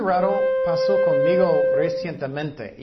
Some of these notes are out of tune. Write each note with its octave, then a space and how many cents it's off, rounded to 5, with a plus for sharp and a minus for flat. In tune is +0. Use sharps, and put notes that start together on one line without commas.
C5 +0